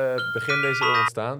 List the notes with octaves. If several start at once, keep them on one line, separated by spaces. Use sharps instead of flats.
F6 G7
D6 F6 F#6 B6 D7 D#7
D#7 F7
A5 B5 C#6 D#6 B6 F7
D#6 G6 A#6 D#7